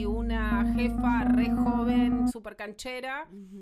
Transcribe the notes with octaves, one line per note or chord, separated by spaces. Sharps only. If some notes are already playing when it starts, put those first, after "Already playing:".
Already playing: G#1 G#2 A#3
A#3
A#3
B3
B3
A#3
B3
A#3
B3
B3